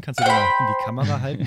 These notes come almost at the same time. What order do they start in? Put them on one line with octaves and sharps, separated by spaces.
F#5 G5 C5 B5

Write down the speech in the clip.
Kannst du die mal in die Kamera halten?